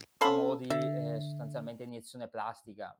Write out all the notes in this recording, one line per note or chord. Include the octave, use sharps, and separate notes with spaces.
C#4 A4 C5 F5 B5
D3 E5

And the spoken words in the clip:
a modi eh, sostanzialmente iniezione plastica.